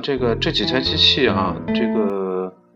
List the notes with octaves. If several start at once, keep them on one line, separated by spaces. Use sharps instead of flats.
F1
E3
F2
G#2
E2
A3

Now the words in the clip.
这个这几台机器啊，这个